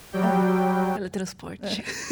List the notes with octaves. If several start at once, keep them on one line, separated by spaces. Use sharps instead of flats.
F#3 G3 G5